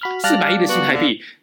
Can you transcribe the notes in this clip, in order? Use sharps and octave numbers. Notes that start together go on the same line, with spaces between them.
F#4 B5 F6
G3 D5 F5 A5 F6 F#6 A6 A#6
B3 F#4
D3 F5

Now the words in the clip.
四百亿的新台币，